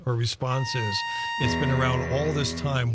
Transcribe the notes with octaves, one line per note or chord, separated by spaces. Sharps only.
A#5
E2 B2